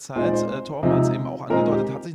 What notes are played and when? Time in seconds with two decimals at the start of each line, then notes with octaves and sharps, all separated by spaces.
0.16 A#2 G#3 C4 D#4 C5
0.25 D5
0.33 C5
0.83 C3 F3 G#3 C4 D#4
1.50 A#2 G#3 C4 D#4 A#4
1.72 G4